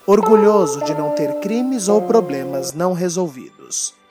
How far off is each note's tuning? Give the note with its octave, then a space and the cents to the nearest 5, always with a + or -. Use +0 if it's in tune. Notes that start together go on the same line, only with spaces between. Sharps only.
A4 -25
D4 +10
F3 +30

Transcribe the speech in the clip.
Orgulhoso de não ter crimes ou problemas não resolvidos.